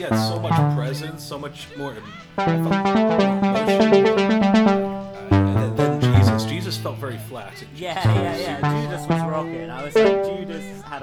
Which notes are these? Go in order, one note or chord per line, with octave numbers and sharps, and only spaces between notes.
A2
E3
D3
G3
E3
G3
G3
A3
E3
G3
G3
A3
G3
A3
G3
A3
G3
A3
G3
A3
G3
G2
A2
D3
B2
G2
A2
A2
G2
D3
E3
A3
G3